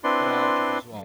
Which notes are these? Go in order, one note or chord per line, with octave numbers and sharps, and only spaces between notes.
C4 D4 E4 B4 D5 C6